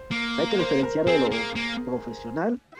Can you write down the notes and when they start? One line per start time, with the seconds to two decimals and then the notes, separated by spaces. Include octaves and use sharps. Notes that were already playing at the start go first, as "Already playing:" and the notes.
Already playing: C5
0.11 A#3
0.59 C5
0.83 A#4
1.07 C4 G#4
1.32 A#3
1.56 A#3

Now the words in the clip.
pues, hay que diferenciar de lo profesional